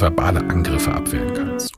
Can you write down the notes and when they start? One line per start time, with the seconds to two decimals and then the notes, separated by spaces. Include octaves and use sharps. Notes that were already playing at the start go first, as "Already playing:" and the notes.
Already playing: E4
0.34 C#3 F#3
0.65 E4
0.75 D4
1.15 B3
1.26 B3
1.36 C#4
1.46 B3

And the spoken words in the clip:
verbale Angriffe abwehren kannst,